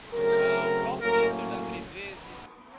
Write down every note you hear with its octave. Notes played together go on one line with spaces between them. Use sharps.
C#3 F#3 A3 C4 A#4
A2 F#3 A#3 C#4 A#4